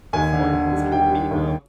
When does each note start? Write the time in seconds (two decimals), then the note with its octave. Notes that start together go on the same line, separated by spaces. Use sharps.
0.13 D#2 G#5
0.33 D3
0.53 D3
0.72 G3
0.92 G3 G5
1.11 G3
1.31 D#2